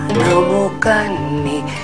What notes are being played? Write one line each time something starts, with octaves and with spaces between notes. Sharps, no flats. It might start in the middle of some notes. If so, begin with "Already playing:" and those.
G#3
A#2
B3
D3
C4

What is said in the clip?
να μου κάνει